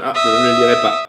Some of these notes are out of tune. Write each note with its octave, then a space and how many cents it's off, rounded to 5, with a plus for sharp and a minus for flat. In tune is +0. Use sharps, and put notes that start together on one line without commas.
E5 +0 D#6 +0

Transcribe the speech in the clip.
Ah, je ne le lirai pas.